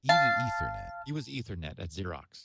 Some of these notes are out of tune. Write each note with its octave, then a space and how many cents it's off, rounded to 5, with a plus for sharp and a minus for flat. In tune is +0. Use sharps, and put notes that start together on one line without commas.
F5 -15 A5 +0